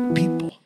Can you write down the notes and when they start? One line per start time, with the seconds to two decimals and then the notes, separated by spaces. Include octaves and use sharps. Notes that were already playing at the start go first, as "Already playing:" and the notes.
Already playing: B3
0.10 E3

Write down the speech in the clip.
people.